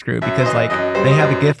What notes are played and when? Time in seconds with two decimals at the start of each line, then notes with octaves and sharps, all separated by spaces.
0.22 F#2 E5
0.41 C5
0.46 E3 D#5
0.70 F#2 D#5
0.95 G3 C5
1.11 D#5
1.19 F#2 C5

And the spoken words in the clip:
group. Because like they have a gift